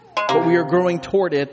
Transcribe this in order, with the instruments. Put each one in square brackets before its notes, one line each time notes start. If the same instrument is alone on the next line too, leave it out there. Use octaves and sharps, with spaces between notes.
[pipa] G#3
[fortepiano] C3 [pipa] A#3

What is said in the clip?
but we are growing toward it.